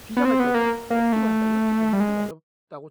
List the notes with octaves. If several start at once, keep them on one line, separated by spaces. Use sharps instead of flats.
B3
C4
B3
A#3
A#3
A3
G3
G#3